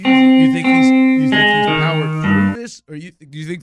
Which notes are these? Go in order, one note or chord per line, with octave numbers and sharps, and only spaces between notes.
C4
C4
G#3
D#3
G2